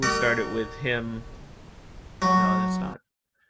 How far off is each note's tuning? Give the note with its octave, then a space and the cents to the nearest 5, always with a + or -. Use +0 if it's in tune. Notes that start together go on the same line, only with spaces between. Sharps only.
F#4 +40 A#4 -30 D5 +40
F#3 +0 F#4 +0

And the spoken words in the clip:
we started with him. No, that's not.